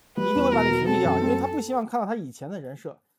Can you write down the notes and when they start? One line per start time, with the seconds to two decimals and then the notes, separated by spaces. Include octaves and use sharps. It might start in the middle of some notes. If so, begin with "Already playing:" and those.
0.17 G3 B4
0.36 E2
0.52 B2 A#4
0.70 F#3
0.87 C4 A4
1.05 F#2
1.22 C4